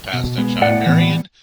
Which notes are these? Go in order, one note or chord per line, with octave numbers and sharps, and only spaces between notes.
B2
G#3 B3
A2 D5 F#5
E3 B3